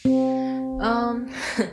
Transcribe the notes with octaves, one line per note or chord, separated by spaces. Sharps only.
C4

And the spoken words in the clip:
嗯，